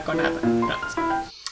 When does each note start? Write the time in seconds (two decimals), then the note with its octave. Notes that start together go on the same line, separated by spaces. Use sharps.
0.13 E3
0.43 A#2
0.62 C6
0.82 F6
0.97 E4
1.10 G5